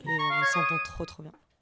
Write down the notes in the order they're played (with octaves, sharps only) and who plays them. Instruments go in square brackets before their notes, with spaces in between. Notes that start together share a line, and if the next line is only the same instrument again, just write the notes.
[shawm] A#5
C#6
F5
C#5
D#6